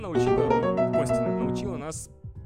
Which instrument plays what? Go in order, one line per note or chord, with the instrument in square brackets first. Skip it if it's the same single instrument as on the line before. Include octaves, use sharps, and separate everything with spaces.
[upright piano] B2 F#4
G4
B2
A4
A#3 A#4
F#3 C#5
B2 E5
B2 E5
A#3 E5
F#3
B2
B2